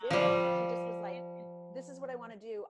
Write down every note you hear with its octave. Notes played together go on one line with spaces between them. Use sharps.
F3 G3